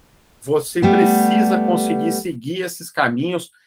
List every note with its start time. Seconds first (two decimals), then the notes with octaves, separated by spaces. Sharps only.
0.82 G3 A3 B3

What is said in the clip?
Você precisa conseguir seguir esses caminhos